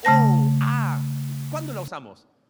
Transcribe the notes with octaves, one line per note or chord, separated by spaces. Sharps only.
C#3 A3 A5 A#6